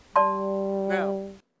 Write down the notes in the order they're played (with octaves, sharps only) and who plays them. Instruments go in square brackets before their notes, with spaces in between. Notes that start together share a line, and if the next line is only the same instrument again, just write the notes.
[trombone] G3 [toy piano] D5 A5 C6